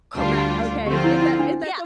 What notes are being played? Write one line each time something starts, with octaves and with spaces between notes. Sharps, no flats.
D2 D3 G3 D4 F4
D3 F3 C4 F4 G4
E4
E4
D4